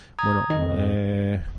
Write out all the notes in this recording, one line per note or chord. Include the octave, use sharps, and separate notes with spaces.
A#5 D#6 G#6
F2 D#3 D#5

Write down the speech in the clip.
bueno, eh,